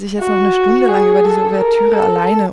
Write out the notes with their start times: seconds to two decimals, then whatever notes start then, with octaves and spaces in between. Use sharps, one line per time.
0.20 F#4
0.89 G#4
1.24 A4
1.59 A#4
1.93 A4